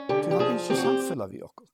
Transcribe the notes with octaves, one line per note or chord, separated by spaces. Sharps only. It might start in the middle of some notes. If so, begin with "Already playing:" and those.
Already playing: C#4
D3 G4
G4
F3 G#4
C4 G4
F#4
G4